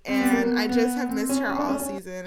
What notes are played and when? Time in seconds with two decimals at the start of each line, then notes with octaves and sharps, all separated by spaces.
0.08 C4
0.20 B3
0.33 A#3
0.45 B3
0.69 B3
1.09 C4
1.29 C#4
1.49 C#4
1.59 D4
1.69 C#4
1.80 C#4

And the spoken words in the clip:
And I just have missed her all season.